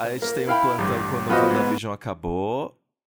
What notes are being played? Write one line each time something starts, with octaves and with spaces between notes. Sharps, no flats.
A#3
E4 F5 G5 B5
A1 G2
F3 B3 F4 F#4 C5 D#5
G#2 B3